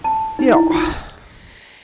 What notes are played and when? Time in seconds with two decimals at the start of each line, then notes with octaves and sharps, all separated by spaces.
0.04 A5
0.39 D#4
0.51 E4
0.70 F4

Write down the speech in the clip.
Ja.